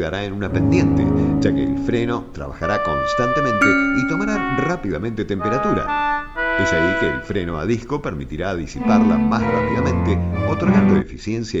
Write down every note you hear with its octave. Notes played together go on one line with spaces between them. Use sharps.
G#1 E2 G#2 C#4
D5
C#4 F6 C#7
F#4
G#3 D#5
D4 A5
E4 B4
A3 B3
D#2 A#2 A#4 B4
F2
G#2 D5
G2 B2 F#3 G3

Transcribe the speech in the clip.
dará en una pendiente, ya que el freno trabajará constantemente y tomará rápidamente temperatura. Es ahí que el freno a disco permitirá disiparla más rápidamente, otorgando eficiencia